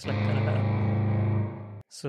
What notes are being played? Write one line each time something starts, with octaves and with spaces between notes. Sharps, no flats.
G#2 C3